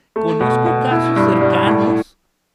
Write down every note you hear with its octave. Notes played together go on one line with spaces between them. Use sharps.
A3
B2
B2
E4
G2
G3
A2